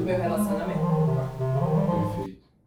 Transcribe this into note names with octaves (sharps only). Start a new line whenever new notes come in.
A#2
G#3
G#3
G3
G3
F3
D#3
F3
D#3
C3
C3
C#3
F3
D#3
G3
F3
G#2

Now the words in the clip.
Do meu relacionamento. Perfeito.